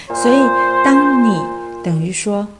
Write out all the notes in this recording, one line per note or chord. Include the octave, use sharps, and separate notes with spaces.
A#2 C5